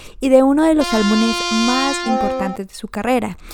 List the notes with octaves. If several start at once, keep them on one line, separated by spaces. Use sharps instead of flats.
F4
C4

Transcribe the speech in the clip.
y de uno de los álbumes más importantes de su carrera,